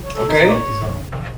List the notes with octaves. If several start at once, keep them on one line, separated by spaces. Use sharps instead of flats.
C#5
A4
D#4
D#4
C#5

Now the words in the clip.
Bautizaron.